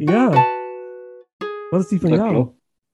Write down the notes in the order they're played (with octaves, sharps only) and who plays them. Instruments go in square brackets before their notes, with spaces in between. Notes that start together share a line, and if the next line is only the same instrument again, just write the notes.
[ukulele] F#4 G5
F#4 B4 A5
G#4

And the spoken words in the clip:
ja. Wat is die van Dat jou, klopt.